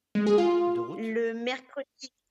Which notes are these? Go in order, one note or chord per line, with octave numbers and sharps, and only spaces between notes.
G#3
G#4
F4